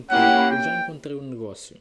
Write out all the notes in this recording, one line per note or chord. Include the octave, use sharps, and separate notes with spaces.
A#3 C#4 E4 G4 F#5
G5